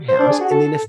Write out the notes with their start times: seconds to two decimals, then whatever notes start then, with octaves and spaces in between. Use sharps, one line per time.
0.09 C5
0.19 D4
0.30 G#4
0.41 F#4
0.51 A4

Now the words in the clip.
house. And then if